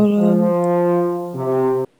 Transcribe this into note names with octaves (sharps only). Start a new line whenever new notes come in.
F3
C3